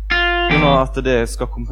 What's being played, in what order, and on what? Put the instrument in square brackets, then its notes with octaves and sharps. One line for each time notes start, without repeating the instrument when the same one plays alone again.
[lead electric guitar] F4
E2 G4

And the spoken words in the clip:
pga. at det skal